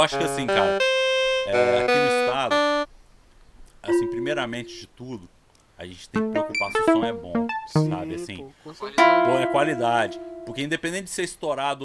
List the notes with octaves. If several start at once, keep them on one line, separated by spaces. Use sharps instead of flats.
C#3
G3
C5
B2
B3
D4
F4 C#5 B5
A3
D#4
D7
A4
E4
A#3
A#3
A5
D#3
E4 F4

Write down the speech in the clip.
acho que assim, cara, é, aqui no estado, assim, primeiramente de tudo, a gente tem que preocupar se o som é bom. Sim, Sabe, assim, pô, com qualidade. certeza. Pô, é qualidade. Porque independente de ser estourado